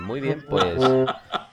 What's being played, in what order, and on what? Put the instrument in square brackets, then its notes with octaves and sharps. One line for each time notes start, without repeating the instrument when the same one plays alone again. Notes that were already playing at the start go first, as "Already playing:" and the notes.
[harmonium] D#3
D3
C3